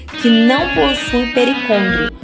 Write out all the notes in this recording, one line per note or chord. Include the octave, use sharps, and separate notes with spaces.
D#4
D4
C#4
D4
D#4
C#4
B3
A#3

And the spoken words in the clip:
que não possui pericôndrio.